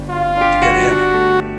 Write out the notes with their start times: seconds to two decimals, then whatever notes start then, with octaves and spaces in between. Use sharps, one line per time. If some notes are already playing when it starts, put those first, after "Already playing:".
0.09 F4
0.68 F#4